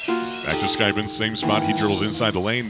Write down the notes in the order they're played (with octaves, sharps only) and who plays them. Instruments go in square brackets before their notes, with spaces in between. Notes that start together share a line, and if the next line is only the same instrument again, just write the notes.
[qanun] A#3 F4 F#4
D#4 G4 A4
D#3 E3 A#3